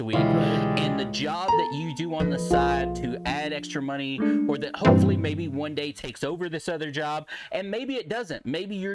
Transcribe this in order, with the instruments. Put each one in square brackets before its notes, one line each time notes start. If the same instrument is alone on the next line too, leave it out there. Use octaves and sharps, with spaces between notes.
[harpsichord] C#2 [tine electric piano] B2 D3 E3 [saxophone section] G3 G#3 [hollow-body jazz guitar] E4 F5
[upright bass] B3 [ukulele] A4 A#5
[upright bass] E3 A#3 [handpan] F3 A4 [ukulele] B4 D#5
[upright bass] B1 A#3 [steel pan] F4 G#4
[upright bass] D4
[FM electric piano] G#3 A3 D4
[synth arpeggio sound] G2 A#2 E3 C4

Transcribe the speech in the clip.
a week, Right. and the job that you do on the side to add extra money or that hopefully maybe one day takes over this other job and maybe it doesn't maybe you're